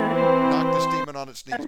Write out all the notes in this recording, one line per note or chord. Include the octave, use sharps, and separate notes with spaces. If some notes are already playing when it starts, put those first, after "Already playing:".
Already playing: E3 C4
C5
C5